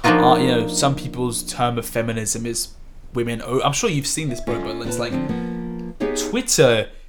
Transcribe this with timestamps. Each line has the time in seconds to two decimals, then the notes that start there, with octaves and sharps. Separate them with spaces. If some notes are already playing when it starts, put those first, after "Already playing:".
0.04 F3 A#3 D4 D#4 F4 F#4
4.29 E5
4.47 C#4 F4 A4 C#5 D#5 F5
4.84 A#2 D4 F4 B4 A5
5.10 D3 F3 G#3 C4 D4
5.29 F3 A#3 B3
6.00 B3 D#4 G4 G#4 C#5 D#5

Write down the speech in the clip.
Uh, you know, some people's term of feminism is women. Oh, I'm sure you've seen this, bro. But it's like Twitter